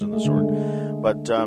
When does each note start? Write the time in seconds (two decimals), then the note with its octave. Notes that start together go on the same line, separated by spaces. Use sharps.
0.01 G#3
0.13 A3
0.25 D3
0.37 G#3
0.49 G#3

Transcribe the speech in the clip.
and the sort. But um,